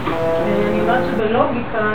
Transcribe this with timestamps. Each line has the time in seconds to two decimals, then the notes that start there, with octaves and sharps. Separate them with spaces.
0.08 E3
0.38 F3